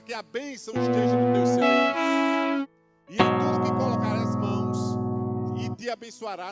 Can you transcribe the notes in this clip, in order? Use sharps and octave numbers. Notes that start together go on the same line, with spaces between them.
A#2 B3
C#4 E5
E4
G#2 B2 F#3